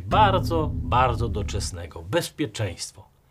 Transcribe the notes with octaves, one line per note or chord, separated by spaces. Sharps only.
D1 E2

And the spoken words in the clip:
bardzo, bardzo doczesnego bezpieczeństwo.